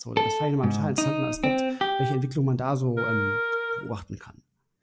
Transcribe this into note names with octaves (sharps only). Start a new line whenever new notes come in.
A4
G#2
D#4
C4
G4
A#4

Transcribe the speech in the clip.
So, das fand ich nochmal einen total interessanten Aspekt, welche Entwicklung man da so ähm, beobachten kann.